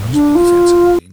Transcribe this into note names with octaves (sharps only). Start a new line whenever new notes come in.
D4
F4